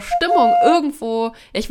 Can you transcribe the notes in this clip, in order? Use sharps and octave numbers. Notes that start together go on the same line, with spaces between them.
F5
F5